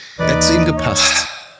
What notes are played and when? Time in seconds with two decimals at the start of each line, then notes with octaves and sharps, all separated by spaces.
0.19 D#2 E3 D#4 B4 D5 D#5
0.77 C#5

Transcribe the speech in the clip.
er hat zu ihm gepasst.